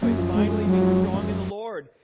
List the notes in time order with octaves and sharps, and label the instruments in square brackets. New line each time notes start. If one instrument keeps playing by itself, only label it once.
[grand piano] F#2 [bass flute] A#3
[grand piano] F3
[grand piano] F#2 [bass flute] G#3
[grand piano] G#3
[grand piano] F#2 [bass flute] F#3
[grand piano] F3
F3
F#2
F#3